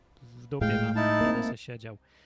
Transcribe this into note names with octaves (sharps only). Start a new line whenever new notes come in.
A2 G#3 F5 G5
D#4 E4 A5
A#3 C4